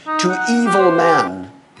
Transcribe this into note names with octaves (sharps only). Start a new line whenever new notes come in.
D#4
F#5
G4
C5
G4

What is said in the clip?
to evil men